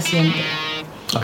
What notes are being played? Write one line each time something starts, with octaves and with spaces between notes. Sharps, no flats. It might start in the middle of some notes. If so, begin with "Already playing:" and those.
E4
C4
D#4
F#3
D#3